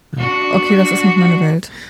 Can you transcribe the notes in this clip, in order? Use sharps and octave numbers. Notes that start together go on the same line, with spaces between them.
D4 F#4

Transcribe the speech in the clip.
Okay, das ist nicht meine Welt.